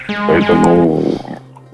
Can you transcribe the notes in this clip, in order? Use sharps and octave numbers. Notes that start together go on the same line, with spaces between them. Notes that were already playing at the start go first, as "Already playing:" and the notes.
G#3
G#3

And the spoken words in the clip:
Поэтому